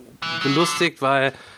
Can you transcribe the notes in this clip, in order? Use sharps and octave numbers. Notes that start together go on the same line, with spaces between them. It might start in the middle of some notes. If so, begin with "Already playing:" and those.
E3
F#3
D3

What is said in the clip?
belustigt, weil